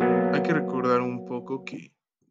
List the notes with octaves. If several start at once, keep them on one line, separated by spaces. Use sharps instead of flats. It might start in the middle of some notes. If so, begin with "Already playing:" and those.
F#3 A#3 B3